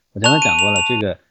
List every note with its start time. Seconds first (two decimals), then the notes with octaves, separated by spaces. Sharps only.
0.24 A5 C#6 F#6 F7
0.42 D#7
0.59 F7
0.76 F7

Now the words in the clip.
我前面讲过了，这个。